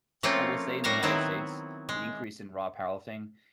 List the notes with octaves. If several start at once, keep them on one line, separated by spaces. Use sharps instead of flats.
F3 A3 A#3 C4 C#4 F4
A2 G3 F#4 A#4 F5 A#5
D#3 F#3 B3 C4 E4
G#3